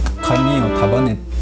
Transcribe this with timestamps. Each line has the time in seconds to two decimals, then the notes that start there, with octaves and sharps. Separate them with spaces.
0.20 D#4 E4 E5
0.57 G3 D4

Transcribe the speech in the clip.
紙を束ね